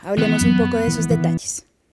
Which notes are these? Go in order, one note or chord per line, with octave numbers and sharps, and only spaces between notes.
E3 B3
F#2
E3
E3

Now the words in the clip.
Hablemos un poco de esos detalles.